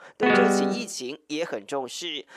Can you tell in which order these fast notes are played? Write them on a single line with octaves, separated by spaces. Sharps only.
B3 F#4 G#3 G3